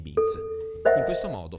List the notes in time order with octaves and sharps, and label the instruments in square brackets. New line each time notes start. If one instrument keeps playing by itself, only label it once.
[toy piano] A4
A#4 C5 D#5 E5 F#5